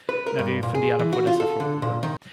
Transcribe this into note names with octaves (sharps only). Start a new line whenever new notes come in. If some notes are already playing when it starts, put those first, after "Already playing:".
B4
A#4
G2
A#2
G#4
E3
F#4
F4
A4
D3
A#2
D#3